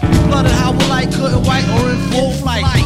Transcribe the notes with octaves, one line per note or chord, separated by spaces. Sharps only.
F#2 D3 E3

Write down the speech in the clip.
Be blooded how we like, couldn't white or in full flight.